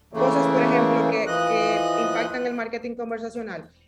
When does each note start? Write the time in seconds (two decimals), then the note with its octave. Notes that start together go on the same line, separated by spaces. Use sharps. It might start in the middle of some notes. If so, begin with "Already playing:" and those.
0.13 C#3 E3 A3 A#3
1.27 E3 F3 D#5 F#6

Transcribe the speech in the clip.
cosas, por ejemplo, que, que impactan el marketing conversacional,